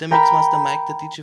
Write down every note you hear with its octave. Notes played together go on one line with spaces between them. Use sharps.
A#4 G5 B5